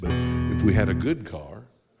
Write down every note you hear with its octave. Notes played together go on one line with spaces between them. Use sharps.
E2 B2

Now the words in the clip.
But if we had a good car,